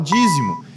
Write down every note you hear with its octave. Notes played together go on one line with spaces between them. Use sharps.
B5